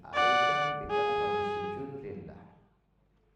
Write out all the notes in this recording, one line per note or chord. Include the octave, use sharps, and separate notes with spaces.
D5 F#5
G#4